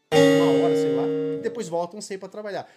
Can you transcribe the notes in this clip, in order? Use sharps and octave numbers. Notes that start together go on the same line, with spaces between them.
D#3 C#4